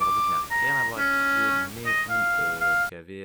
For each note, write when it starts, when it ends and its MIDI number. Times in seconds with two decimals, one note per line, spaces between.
0.01 0.41 86
0.51 0.87 82
0.98 1.62 61
1.86 2.02 75
2.10 2.54 77
2.61 2.84 77